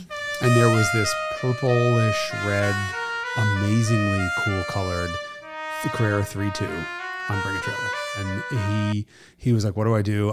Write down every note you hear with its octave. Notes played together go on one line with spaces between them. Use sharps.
D5
D#5
F5
D#5
D5
D#5
F4
F#4
A#4
B4
D5
D#5
F5
D5
D#4
D#4
F4
F#4
A#4
B4
D5
B4
D#4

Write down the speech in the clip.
and there was this purplish red, amazingly cool colored Carrera three two on Bring a Trailer. And he he was like, "What do I do?